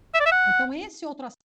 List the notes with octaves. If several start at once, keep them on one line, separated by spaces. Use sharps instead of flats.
E5
D5
E5
F#5